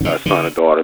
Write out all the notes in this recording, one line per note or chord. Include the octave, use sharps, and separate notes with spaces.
D3
C#3
D3